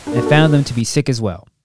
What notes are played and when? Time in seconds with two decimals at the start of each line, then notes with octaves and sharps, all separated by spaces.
0.07 D4
0.12 A#3
0.17 F#4
0.21 A#4
0.26 A4